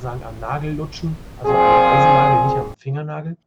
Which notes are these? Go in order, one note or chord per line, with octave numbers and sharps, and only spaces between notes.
A#2 F3 C4 G#4